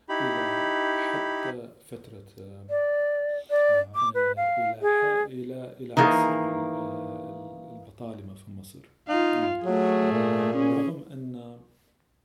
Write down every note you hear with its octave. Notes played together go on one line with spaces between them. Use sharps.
D#4 E4 G4 B5
D5
D5
D6
B4
F5
G#4
D#3 E3 A#3 G#4
D#4 F4 F5
F#3 A3 G#4
A#2
C#4 G#4